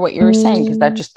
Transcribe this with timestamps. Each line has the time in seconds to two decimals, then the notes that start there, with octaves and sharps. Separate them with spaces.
0.21 A3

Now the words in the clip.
what you were saying because that just